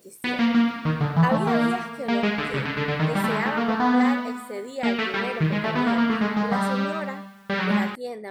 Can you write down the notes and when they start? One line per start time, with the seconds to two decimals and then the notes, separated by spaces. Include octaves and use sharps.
0.24 B3
0.39 A#3
0.55 A#3
0.85 D#3
1.01 D3
1.16 E3
1.31 A3
1.47 A#3
2.08 A#3
2.23 G#3
2.38 D3
2.54 C#3
2.65 D3
2.77 D3
2.88 D3
3.00 D#3
3.15 G3
3.24 A3
3.31 G#3
3.46 A3
3.57 A#3
3.68 A3
3.80 B3
4.83 A#3
4.99 A3
5.14 G3
5.40 D#3
5.52 G#3
5.64 A3
5.75 B3
5.87 A#3
5.98 A#3
6.10 A3
6.21 G#3
6.37 G#3
6.52 G3
7.50 G3
7.59 F#3
7.70 G#3